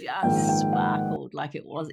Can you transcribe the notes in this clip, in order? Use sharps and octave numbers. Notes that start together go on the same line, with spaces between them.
A#1 G#2 D#3 G5
G5
F#5